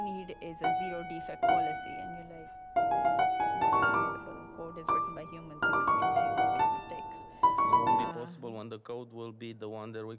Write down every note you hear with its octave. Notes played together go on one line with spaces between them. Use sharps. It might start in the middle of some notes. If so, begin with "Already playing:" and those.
Already playing: G#5
F#5
F5
F#5
F5
G#5
F5
F#5
G#5
A5
C#6
F6
D6
D6
F6
D6
C#6
F#5
F5
F#5
A5
B5
C#6
B5
A5